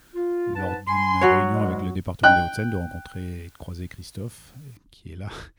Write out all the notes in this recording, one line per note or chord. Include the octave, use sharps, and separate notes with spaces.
F4
G#2 B4 A5
G#5 B5 C6
F#3 F#4 C#5
G#2 G3 G#3
G5 F#6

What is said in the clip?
lors d'une réunion avec le département des Hauts-de-Seine de rencontrer et de croiser Christophe, qui est là.